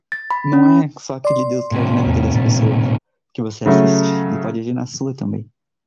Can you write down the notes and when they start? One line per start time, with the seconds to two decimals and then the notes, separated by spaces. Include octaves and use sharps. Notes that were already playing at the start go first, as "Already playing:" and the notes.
0.12 A6
0.31 B5
0.53 C#4
1.25 D5 C6
1.72 A2 C3
2.06 E2
2.36 A#2
3.66 C#3 F#3 A3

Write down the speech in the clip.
não é só aquele Deus que age na vida das pessoas que você assiste, ele pode agir na sua também.